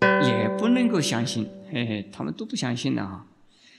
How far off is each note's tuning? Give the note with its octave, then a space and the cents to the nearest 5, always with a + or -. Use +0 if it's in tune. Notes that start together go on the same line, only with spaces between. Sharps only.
G3 -25 B4 +35